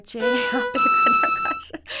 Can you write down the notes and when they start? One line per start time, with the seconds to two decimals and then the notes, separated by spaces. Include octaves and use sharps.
0.22 B4
0.76 E6